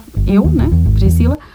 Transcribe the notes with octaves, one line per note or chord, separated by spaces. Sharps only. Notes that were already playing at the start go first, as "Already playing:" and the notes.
G1
G3
D#2
D1
E2
G#1
E2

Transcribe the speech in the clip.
eu, né? Priscila,